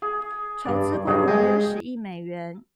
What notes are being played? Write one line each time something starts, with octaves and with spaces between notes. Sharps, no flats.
G#4
G2 D5
G2 F#3 G#4
G#3 D#5 G5 G#5